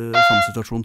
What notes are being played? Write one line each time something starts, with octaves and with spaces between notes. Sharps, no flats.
F5